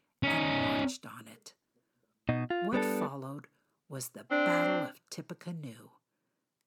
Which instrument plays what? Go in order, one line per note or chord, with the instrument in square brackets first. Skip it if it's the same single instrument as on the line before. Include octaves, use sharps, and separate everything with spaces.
[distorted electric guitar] C#4 D#4
[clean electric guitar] B2 D#4
F4
G3 B3 D4 A4
[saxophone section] C4 D4